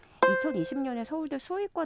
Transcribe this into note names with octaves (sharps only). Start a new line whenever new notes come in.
C5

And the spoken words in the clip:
2020년에 서울대 수의과